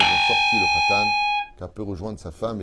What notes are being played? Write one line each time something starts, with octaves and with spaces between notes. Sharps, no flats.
G5 G#5